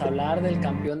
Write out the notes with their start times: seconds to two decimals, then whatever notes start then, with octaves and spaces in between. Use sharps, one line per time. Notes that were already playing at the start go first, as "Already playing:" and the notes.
Already playing: G2 D3 F3
0.43 A3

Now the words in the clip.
a hablar del campeón